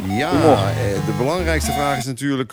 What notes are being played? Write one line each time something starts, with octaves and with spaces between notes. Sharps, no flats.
F#5
E2 A2 D#3
D3 E3
D2
A3 F5 F#5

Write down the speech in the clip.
Goedemorgen. Ja, de belangrijkste vraag is natuurlijk...